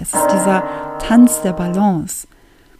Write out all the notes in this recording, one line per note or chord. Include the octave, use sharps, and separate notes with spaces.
D3 D#3 C4 A#4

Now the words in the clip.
Es ist dieser Tanz der Balance.